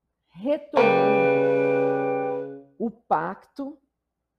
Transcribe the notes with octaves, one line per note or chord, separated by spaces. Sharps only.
C#3 G3 A#3 B4